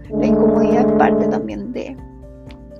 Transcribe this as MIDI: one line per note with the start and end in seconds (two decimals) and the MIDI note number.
0.12 1.43 50
0.12 1.43 56
0.12 1.43 57